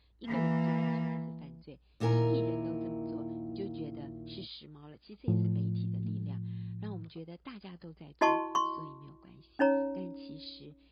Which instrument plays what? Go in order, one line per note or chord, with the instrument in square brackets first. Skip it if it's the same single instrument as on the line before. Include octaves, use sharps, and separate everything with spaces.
[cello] E3 A#3
[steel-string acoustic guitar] D#2 A#2 E4 A#4 G#5 A#5
[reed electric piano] A2 F3
[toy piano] E4 F#4 D#5 A5 C6 C#6
C6 C#6
C#4 D#4 C#5 A#5